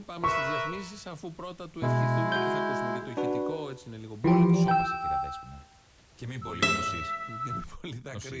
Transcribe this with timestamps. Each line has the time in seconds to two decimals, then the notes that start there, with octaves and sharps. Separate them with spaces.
0.24 A#4 B4 E5 C#6
1.82 B2 G#3 E4
2.32 F#4 G6
3.17 D4 F#4 B4
4.24 E3 F3 G4
4.68 G5 E6
6.41 E6
6.62 E5